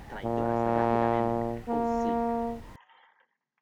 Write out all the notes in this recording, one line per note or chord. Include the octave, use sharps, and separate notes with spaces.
A#2
A#3